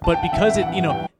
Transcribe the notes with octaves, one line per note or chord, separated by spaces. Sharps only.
A5
G5
F#5
E3 E5
E3
F#5
G2
G5